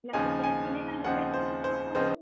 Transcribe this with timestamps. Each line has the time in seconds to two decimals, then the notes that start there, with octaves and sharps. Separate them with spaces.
0.13 D#2 C#3 F3 C4 D#4 G#5
0.43 G#5
1.04 D#2 C#3 F3 C4 D#4 F#5
1.34 C5
1.64 C5
1.95 C#3 F3 C4 D#4 C5